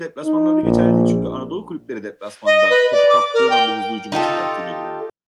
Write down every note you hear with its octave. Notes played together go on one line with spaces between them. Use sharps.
D#4
A#1
D#5
B4
D5
D6
A#4
G5
D#4 F4 G4 A4